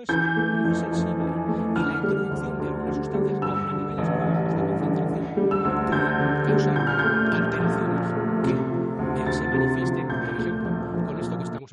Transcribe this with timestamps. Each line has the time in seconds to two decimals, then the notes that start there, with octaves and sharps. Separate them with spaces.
0.09 E3 G6
0.36 A3
0.65 F2
0.92 F2
1.20 E3
1.48 A3
1.76 D3 F6
2.03 G3
2.31 D2
2.59 D2
2.87 D3
3.14 G3
3.42 G2 E6
3.70 D3
3.98 A1
4.26 A1
4.53 G2
4.81 D3
5.10 D3
5.37 G3
5.51 E6
5.65 D2
5.92 D2 G6
6.20 D3
6.48 G3
6.76 A#2 G6
6.87 F6
6.99 A3 G6
7.32 A#1
7.59 A#1
7.87 A#2
8.15 A3
8.43 C3
8.71 F3
8.99 D2
9.26 D2 A6
9.53 C3
9.82 F3
10.09 A#2 G6
10.38 A3
10.65 A#1
10.93 A#1
11.21 A#2